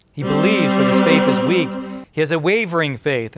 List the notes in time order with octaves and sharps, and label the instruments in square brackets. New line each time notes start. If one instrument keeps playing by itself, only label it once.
[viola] G3 C4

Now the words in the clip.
He believes, but his faith is weak. He has a wavering faith.